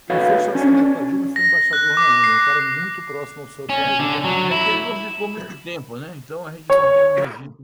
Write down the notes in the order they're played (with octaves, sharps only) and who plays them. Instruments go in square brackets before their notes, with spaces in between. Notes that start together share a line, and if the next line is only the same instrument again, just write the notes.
[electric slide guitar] F#4 A4 B4 C#5 F5
C#4 D4 C#5
[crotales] A#6
F#6
D6
C7
[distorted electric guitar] C#4
D3
F#3
E4
[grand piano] C#5